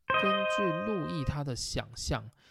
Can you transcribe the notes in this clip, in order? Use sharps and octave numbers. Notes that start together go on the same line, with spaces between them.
C5 D#5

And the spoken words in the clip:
根据路易他的想象，